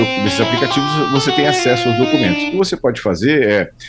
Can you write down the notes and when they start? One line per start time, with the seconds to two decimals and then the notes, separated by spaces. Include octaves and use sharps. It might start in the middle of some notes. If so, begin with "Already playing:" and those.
Already playing: C4
0.27 C#4
0.42 E4
0.57 F4
0.70 G4
1.15 A4
1.29 F#4
1.44 F#4
1.59 F4
2.03 D#4
2.26 D4